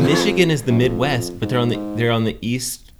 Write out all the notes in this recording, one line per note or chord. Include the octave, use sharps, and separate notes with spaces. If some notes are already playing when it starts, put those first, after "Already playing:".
Already playing: F2
F#2
F2
G#2
G#2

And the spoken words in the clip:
Michigan is the Midwest, but they're on the they're on the east